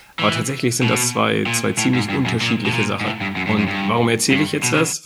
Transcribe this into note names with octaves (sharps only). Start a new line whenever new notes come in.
E3
B2
A#2
A2
G#2
G2
F#2
A#2
B2
A#2
G#2
A2
G2
F#2
G2
F#2
G2
G2
B2
C#3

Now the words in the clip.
Aber tatsächlich sind das zwei, zwei ziemlich unterschiedliche Sachen. Und warum erzähle ich jetzt das?